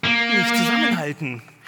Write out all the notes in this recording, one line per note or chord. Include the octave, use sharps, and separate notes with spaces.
A#3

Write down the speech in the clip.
nicht zusammenhalten.